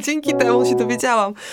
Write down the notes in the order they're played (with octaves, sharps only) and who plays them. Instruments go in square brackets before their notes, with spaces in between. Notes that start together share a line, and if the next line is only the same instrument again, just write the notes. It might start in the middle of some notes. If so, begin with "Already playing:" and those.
[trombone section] B2 C#4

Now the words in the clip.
dzięki temu się dowiedziałam.